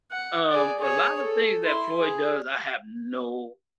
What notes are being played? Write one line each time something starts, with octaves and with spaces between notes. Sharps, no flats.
F#5
G#4 D5
G#4 C#5
A4
E4 C6
G#4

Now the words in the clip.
Um, a lot of things that Floyd does, I have no